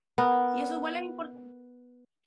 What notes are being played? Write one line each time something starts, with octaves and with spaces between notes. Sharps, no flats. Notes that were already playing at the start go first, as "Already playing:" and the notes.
B3 A#4